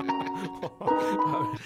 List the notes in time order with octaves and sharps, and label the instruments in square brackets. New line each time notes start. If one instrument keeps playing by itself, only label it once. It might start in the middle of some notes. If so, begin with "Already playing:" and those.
Already playing: [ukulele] C#4 F#4
A#5
D#4 G#4 B4 A#5
B5